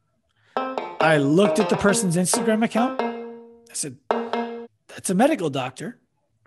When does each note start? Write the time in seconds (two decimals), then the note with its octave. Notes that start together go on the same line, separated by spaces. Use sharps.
0.57 C4
0.78 F3
1.01 D#3
1.45 D#3
1.60 F3
1.74 G3
1.89 A#3
2.34 A#3
2.77 C4
2.99 A#3
4.11 A#3
4.33 A#3